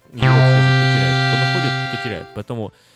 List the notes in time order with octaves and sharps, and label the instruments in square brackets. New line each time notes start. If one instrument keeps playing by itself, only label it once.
[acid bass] C3 [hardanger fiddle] G4 F5